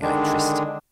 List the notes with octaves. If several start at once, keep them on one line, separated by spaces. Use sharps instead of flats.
D3 D#3 G#3 D4